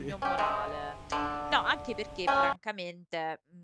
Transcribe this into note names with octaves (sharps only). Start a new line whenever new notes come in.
C#4 G4
C3 G#3
D3
A3 C#4 G#5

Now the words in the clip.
il mio morale. No, anche perché francamente